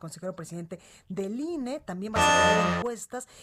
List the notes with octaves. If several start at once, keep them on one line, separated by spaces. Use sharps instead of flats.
F2 D4 D#5